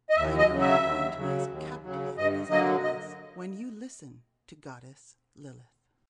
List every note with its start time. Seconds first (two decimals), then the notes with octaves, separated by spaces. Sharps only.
0.10 D#5
0.16 D#2 E5
0.38 D#5
0.49 C#3 F#3
0.60 E5
0.83 D#2
1.17 C#3 F#3
1.50 D#2
1.83 C#3 F#3
2.17 G2 D#5
2.50 D3 F#3 A#3 D#5
2.84 D#5